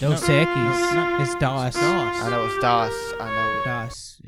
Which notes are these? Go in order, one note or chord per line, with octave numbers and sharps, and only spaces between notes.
F4
F4
G4
A#4
C#5